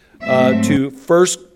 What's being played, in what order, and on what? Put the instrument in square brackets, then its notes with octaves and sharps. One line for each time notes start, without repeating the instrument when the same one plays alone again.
[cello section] G#2 F#3 A3 C4 E5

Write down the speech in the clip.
uh, to First